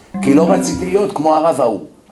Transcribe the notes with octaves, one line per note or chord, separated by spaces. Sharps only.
G3
D4
F#3
C4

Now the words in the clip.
כי לא רציתי להיות כמו הרב ההוא,